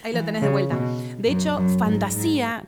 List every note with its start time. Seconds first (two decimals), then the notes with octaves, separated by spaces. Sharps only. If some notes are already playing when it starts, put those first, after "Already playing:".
0.13 E3
0.42 C#3
0.71 B2
1.28 F#2
1.56 F#2
1.86 G#2
2.14 G#2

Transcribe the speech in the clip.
ahí lo tenés de vuelta. De hecho, Fantasía,